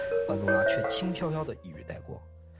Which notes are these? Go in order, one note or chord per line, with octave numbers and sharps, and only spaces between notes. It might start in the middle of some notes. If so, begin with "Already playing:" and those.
Already playing: C#5
A#4
E4
E4 C#5
C5 E5
A4 F5
E4
E4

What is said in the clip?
班杜拉却轻飘飘地一语带过